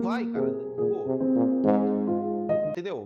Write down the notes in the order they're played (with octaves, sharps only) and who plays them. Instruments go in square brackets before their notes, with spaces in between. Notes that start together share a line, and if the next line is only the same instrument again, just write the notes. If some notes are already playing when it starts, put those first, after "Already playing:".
Already playing: [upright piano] A#3
[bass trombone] C3 [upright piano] G#4
[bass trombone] A#2 [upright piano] G#4
[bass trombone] C3
[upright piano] C4
[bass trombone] A#2
[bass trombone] G#2 [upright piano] G#3
[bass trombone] G#2 [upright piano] F4
[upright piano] D#5